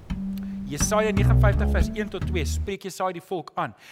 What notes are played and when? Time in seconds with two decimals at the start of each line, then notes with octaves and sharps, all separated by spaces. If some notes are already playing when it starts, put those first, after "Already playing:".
0.10 G3
0.80 G3
1.17 B1
1.52 C#2
1.80 A3
2.21 D#2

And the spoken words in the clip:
Jesaja 59 vers 1 tot 2 spreek Jesaja die volk aan.